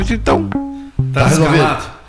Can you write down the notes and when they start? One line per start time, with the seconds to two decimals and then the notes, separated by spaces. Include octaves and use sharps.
0.01 G#1
0.31 G2
0.55 C#4
0.99 C3
1.26 F#3
1.39 D3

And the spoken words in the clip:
Eu disse, então. Tá, Tá resolvido.